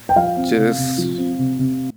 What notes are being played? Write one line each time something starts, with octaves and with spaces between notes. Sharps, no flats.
G5
F3 F5
C4
C3
C3
F3
C4
C3
C3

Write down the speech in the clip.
just,